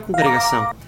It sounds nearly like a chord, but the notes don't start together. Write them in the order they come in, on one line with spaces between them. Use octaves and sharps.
F5 A#6 A#5 D6